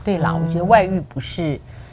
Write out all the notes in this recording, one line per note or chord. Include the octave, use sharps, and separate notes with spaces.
E3
F#3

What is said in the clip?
对啦，我觉得外遇不是